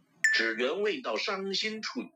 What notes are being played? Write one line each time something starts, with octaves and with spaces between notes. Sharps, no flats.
A6